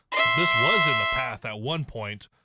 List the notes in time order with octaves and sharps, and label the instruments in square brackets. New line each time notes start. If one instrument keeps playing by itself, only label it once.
[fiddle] E5 C6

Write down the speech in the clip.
this was in the path at one point